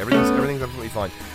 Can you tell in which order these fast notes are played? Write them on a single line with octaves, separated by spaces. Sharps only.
C#4 A3 B3